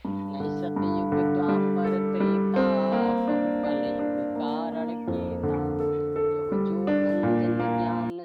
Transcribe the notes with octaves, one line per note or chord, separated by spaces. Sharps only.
G2
D3
G2
D3
G3
A4
G3
C4
A#3
D4
D4
D4
A#3
A#3
F2
D3
A4
A4
G3
D4
A#2
A#3